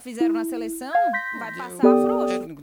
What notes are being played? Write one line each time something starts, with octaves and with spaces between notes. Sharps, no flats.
E4
F5 G#6
C6 G6 A#6 B6
B3 G4 A4 D5 G5 D#6